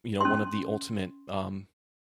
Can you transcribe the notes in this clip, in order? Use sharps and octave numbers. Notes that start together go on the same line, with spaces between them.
C#4 C6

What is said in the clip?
you know, one of the ultimate um,